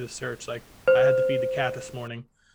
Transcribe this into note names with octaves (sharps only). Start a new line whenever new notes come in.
C5